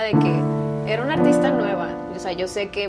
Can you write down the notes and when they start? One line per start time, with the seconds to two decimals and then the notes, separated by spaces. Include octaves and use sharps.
0.13 D3 A3 E4
1.15 F3 B3 D4